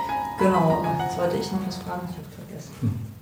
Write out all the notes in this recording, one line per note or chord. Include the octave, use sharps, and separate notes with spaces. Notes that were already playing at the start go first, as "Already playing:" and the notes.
Already playing: A#5 B5
G#5
B5
B5
F2 F3 A#5
G#5
F#5